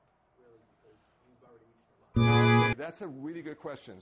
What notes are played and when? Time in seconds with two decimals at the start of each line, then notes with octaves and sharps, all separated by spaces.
2.16 A#2 G#4 B4 D6